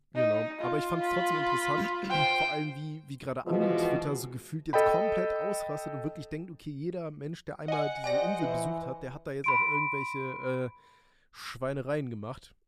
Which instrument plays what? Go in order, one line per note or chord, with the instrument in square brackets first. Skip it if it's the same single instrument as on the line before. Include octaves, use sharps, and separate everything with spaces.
[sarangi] D#4
F4
[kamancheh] B5
C5 G5
[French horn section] B2 E3 F3 G#3
[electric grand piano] A4 D#5 G5 B5
[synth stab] D#5 G#5 [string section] F#5
[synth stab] G4 D5 A#6 [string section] C5 D#5 F#5 [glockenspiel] G#5
[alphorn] E3
[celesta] B5 C6 D7